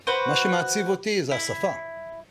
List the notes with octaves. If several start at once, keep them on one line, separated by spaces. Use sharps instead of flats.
F#4 B4 C5
E4